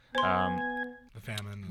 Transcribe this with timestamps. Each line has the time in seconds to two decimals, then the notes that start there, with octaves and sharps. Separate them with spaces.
0.15 B3 C5 G#5 C6